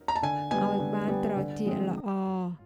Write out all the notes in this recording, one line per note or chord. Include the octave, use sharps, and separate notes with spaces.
A#5
A5
D3 G#5
G3 B3 G#5
D3
G3 B3
D3
F3 G#3 C4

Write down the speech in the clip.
ឲ្យបានត្រជាល្អ